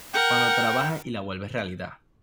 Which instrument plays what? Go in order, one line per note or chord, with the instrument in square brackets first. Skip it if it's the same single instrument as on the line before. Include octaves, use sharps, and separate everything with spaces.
[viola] A#4 F#5 [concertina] G5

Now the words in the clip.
cuando trabajas y la vuelves realidad.